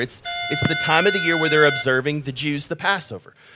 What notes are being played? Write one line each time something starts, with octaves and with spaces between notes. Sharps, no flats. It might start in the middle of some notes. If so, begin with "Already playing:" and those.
F5 F#6